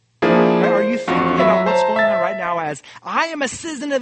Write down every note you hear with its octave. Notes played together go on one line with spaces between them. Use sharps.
F3 A#3 D4 E4 G#4
C5
A1 F2 F4 F#4
F#3 E5 B5
C5 A5 A#5
E5 A6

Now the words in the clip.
Right? Are you thinking about what's going on right now as, I am a citizen of